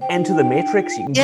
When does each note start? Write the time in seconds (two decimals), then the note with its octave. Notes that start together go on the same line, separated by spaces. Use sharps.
0.01 C5 G5
0.10 F4
0.14 D#4
0.27 D#4 G5
0.40 D4
0.59 D#4
0.79 F4